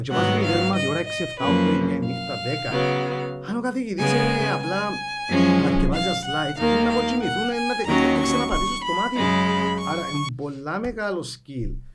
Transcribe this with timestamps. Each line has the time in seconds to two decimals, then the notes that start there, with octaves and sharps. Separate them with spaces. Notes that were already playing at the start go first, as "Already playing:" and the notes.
0.11 G#2 D#3 F#3 B3 F#5
0.44 F5
0.76 D#5
1.08 D#5
1.40 F#2 F3 A#3 C#4 B4
2.05 F5
2.70 C#3 F#3 B3
3.99 C#3 G#3 B3 G#5
4.63 G#5
5.28 F#2 F3 G#3 C#4
5.93 F5
6.25 F#5
6.57 D#2 D#3 A#3 F5
6.90 F5
7.23 F#5
7.55 G#5
7.87 D#2 D#3 F#3 C#4 A#5
8.19 C#6
8.51 C#6
8.84 B5
9.16 F#2 C#3 G#3 B5
9.81 C#6